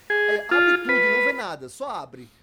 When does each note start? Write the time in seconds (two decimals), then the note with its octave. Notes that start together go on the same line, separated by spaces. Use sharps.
0.10 G#4
0.51 F4
0.89 B4